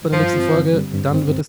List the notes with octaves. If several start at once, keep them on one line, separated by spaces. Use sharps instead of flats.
G2 F3
C4
D3
G3
G2
C4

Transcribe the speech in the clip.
bei der nächsten Folge. Dann wird es